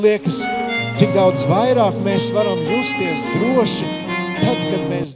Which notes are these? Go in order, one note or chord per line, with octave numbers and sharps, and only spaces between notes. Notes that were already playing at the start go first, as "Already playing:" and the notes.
C#4
C4
A#3
G#3 F#5
A#3
G#3
F5
A#2
C3 C#5
C#3
F3
D#3
C3
A#2
G#3
A#3
A#4
A#4
C4 G#4
C#4
C4
A#3
G#3 F4
G#3
F#3
F3
D#3
F3 D#4
F#3
F3 F4
D#3 D#4
F3
D#3
C#3